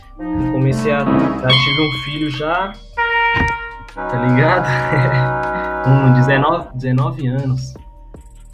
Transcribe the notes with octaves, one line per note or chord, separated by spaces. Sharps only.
F3 D#4
D3 G3 A3
C2 C#3 E3 D#4
C6 C#6
A#4
F#3 C#4 D#4 B4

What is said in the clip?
Eu comecei a já tive um filho já, tá ligado? Com 19, 19 anos.